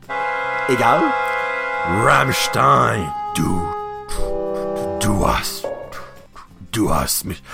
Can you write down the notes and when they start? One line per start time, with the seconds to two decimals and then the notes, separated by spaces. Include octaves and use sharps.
0.09 C#4 G#4 B4 C5 E5 F5
2.82 G#4
4.15 E3 G3
5.64 C#5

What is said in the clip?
égal. Rammstein, do, do us, do us.